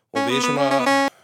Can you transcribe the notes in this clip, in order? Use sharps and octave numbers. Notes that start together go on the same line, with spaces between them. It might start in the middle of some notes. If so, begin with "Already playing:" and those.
C#4
B3
B3
C#4
C#4
B3
C#4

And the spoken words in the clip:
og við svona